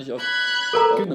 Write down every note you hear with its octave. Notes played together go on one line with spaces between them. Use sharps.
B5 F#6 G#6
A4 A#4 A#5